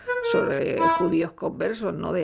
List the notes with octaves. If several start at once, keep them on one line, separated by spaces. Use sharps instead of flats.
B4
A#4
E4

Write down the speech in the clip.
sobre judíos conversos, ¿no?